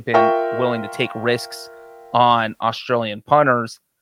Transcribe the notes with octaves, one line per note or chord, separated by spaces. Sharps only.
F4 A#4 E5 G5 C#6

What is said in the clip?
been willing to take risks on Australian punters.